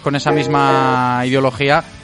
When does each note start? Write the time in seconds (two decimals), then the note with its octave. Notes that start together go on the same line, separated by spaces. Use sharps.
0.26 D4 F4 A#4 D#5 G#5
0.68 D4 F4 A#4 D#5 G#5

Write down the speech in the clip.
con esa misma ideología